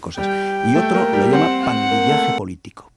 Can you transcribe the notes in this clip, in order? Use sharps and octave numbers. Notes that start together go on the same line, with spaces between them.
G3 G4 G5
A3 A4
A#3 A#4
G3 G4
C4 C5 F#5
F#5
A#3 A#4
A3 A4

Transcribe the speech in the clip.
cosas. Y otro lo llama pandillaje político.